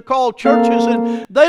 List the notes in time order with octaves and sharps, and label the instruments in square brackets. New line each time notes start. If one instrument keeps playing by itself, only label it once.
[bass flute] A#3 [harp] C4 A4 F5